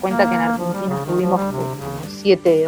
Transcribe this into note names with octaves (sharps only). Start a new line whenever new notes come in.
A#3
F3
G3
C#3
D#3
F3
G3
C3
C#3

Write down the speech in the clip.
cuenta que en Argentina estuvimos como siete,